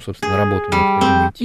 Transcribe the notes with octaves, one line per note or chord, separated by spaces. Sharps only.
G#4
G3
C4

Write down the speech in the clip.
собственно, на работу необходимо идти.